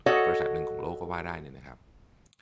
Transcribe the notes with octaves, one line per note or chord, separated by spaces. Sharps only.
F#4 A4 C#5 D#5 F#5